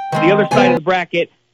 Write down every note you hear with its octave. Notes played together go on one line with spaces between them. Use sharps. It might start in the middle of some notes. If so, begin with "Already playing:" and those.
Already playing: G5
D#3 G#3 C4
C#3 F3 G#3 B3 G#5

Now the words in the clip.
On the other side of the bracket,